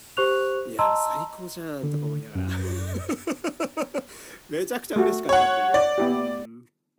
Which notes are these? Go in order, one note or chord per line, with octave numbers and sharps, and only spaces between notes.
G4 C5 C#6 F#6 F7
D#5 A5 A#5 C6 E6
D3
F#2
A3 F#4
C#5 F#5
D5
B3 E4 G4